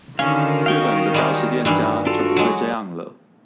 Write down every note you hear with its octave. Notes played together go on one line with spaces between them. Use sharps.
D3 D#3 C#4 F#4 F5
F5 G5 C#6
G3 G#3 G4
G2 E3 G3
D4 F4 F#4 A4
F#3 G#3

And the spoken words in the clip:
日本的招食店家就不会这样了，